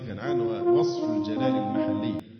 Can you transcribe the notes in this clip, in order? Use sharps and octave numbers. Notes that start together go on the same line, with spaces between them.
F4
F4
D#4
C4
D#4